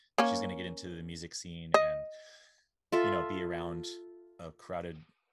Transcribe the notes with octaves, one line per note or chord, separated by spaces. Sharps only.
A#3 C#4
D#5
F4 A4 E5